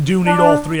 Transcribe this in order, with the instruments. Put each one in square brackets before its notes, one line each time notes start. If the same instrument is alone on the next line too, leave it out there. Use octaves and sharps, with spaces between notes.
[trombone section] D4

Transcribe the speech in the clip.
do need all three